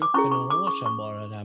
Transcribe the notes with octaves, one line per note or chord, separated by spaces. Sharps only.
D6
C#4 E4 G#4 C#6
C#6
D6
C#6
C#6